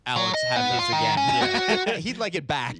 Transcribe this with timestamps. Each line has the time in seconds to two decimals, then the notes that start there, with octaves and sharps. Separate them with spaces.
0.17 F#3
0.34 D#5
0.56 B3
0.79 F4
0.92 D#3
1.17 C#4
1.41 F#4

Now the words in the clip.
Alex have No. his again. Yeah. He'd like it back.